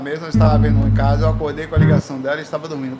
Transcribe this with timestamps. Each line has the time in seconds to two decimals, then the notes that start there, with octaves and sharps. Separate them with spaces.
0.34 G1 G#2 A3
1.76 F#2 A#2 D#3 G3